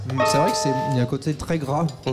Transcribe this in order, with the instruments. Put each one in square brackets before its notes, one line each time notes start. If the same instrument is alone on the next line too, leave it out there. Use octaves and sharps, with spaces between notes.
[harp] A4 D#5 C#6 [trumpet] A5